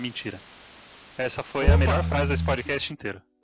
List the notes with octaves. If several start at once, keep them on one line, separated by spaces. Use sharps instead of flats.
E2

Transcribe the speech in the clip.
mentira. Essa foi a Opa. melhor frase desse podcast inteiro.